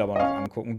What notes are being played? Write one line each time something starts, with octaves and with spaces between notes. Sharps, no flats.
D#5
C#4 F5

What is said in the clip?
aber noch angucken.